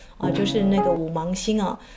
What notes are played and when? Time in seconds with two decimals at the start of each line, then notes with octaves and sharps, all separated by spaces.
0.23 E2 C#3 E3
0.77 G#4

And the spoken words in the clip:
啊就是那个五芒星啊。